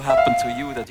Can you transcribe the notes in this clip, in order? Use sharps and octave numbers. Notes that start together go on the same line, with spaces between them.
E5
F5